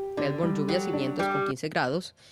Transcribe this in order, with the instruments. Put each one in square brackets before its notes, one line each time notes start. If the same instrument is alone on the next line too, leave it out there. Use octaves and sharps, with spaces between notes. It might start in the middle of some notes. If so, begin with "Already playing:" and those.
Already playing: [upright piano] G4
[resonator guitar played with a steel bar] D3 [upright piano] D4
[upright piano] G3
[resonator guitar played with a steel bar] F#3 [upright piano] G4
[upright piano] D4
[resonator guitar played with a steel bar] G3 [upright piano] G4